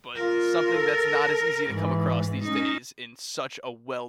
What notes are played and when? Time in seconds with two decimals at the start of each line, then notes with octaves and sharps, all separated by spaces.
0.16 F4 A#4
0.73 A4
1.70 G#2 E3
2.43 C#4 D#4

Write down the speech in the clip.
but something that's not as easy to come across these days in such a well